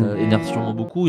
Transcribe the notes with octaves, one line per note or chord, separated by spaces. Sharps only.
A#2 E3
F#3 A#3 C#4
F3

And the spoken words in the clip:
ça énerve sûrement beaucoup.